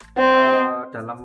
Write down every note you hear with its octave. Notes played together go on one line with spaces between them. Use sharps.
C4